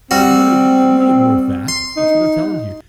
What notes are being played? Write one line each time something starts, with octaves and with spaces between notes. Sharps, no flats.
G3 C4 F#4
C6
D#4